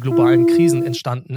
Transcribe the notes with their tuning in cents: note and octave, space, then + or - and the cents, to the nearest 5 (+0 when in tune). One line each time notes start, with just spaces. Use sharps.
E4 +40